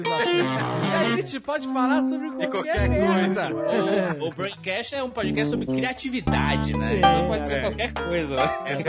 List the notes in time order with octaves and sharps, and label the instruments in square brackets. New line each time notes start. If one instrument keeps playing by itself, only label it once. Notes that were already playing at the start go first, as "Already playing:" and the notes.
[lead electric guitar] A#4
F4
C3
B1
G3
A#3
[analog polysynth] C4
D2 A#2 B3 D#7
G3 F#4
E4 D5 D#5
[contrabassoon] D2
D3
G1
C3
[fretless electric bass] D2 [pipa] A3 C4
[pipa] B4
C#4 D5 G5
C#3 A#4
F4 G4 E5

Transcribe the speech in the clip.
os assuntos. e aí a gente pode falar sobre qualquer, qualquer merda. O, o Braincast é um podcast sobre criatividade, né? Sim, então pode ser é. qualquer coisa, né? Essa